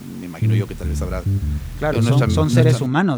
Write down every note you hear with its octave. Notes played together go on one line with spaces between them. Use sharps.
A2
D1
D2
A1
G2
D2
E1
A2
C3
F2
B2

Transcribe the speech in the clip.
Me imagino yo que tal vez habrá. Claro, son, seres humanos.